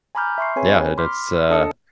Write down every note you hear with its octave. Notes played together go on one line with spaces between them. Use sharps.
G#5 A#5 B5 D6 F6 G6
E5 C6 C#6 C7
C4 G#4 B4 C#5 G#5 B5
B5 C6 D6 F6 B6
D4 A4 D#5 A5 D#6 C#7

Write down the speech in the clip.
yeah and it's uh i